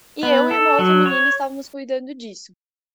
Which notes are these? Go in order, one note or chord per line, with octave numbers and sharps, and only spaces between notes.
B3
A4
F#3
C#5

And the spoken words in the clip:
E eu e uma outra menina estávamos cuidando disso.